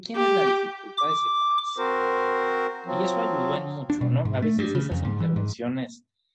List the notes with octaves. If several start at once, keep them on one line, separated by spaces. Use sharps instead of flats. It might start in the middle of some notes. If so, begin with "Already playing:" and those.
G4
D6
C4 F#4 A#4 C5
F3 F#3 C4
D4
B2
G#2
A3
G2
C#3
F2
G#2
E3
G#2